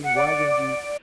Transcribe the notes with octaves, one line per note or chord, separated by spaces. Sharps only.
F#5
D5
D5